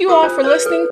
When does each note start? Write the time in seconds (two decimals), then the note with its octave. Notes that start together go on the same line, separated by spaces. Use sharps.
0.08 F4 G4 A#4 D#6
0.23 D4 F4 A#4 C5
0.44 B4 C#5
0.66 A4 B4